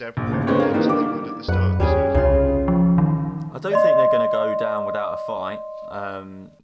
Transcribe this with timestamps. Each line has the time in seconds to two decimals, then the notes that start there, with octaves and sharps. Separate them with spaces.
0.17 A#1
0.29 A1 D#2 C#3
0.47 D3 G#3 C4 B4 C#5
0.60 A#4 F5
0.73 D#3 E3 G3 A#3 B3 D#4
0.87 D3 D6
1.48 F#2 B4 F#5
1.80 D#2 G3 C#4 G#4
2.14 C2 C#3 F4
2.68 F3
2.98 D#3
3.72 D5 D#5 C6